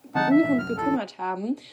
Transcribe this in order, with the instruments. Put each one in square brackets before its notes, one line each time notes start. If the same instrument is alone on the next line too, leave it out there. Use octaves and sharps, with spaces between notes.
[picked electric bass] D3 F3 C4 [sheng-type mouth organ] D#4 F#5 A5
[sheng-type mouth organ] E5
[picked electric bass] G#1 A#2 E3
[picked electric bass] C2 F#2 [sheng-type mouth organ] F6
[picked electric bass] G#1 E2 E3 [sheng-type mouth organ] A4